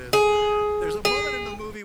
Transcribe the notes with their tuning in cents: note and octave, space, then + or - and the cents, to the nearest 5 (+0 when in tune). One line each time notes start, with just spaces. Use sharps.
G#4 +10
G#4 -25